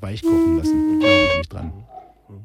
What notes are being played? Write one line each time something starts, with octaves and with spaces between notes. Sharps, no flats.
E4
D#4
C#5